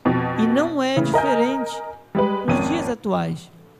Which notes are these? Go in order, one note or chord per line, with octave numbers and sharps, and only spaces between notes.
F2 B2
A2 C#3 E3
A#4 D#5 G#5 G6
G3 G#3 B4
G#1 F2 C#4 D#7